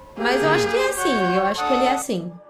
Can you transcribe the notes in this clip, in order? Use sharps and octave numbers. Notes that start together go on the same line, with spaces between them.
A#3 G4 G#4
F#4 C#5 F#5 G6
D4 A4 F#5 D#6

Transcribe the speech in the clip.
Mas Hum. eu acho que é assim, eu acho que ele é assim.